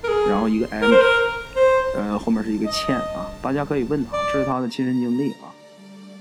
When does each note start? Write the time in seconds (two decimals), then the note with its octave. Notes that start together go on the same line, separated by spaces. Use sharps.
0.04 A#4
0.08 G#4
0.82 A#4
0.91 C5
1.01 A#4
1.56 C5
2.66 D#5
4.13 D5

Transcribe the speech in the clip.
然后一个 M，呃，后面是一个倩啊。大家可以问他，这是他的亲身经历啊。